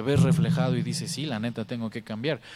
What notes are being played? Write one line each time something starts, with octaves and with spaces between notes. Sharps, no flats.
B2 D3 E3 F3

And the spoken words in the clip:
ves reflejado y dices, sí, la neta tengo que cambiar,